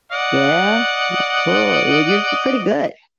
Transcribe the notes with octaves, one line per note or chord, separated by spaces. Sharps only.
D5 D#5 F#5